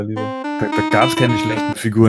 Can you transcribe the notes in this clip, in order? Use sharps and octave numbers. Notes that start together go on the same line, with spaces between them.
C4
D4
D#4
D#4
E4
E4
D#4
D4